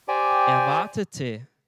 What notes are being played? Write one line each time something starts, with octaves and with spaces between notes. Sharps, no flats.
G4 C5 D5 G5 G#5